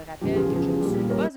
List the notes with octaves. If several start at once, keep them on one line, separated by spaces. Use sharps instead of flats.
E2 C#3 F3 G4
F4 G#4
E2 C#3 F3
A#2 G3
A#2 G3 A#4 C#5